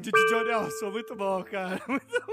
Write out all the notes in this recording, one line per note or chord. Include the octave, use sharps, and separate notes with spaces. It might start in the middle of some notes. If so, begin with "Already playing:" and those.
A4 D6 G6 D7 E7 F#7